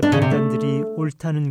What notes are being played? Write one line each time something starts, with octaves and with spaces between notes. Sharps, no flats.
D4
C#3
C3
A3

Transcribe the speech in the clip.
판단들이 옳다는